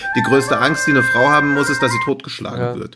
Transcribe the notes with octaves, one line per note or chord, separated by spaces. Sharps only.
G5
A5
G5
C5
D5
C5
A#4
C5
A#5
C6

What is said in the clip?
Die größte Angst, die eine Frau haben muss, ist, dass sie totgeschlagen ja, wird.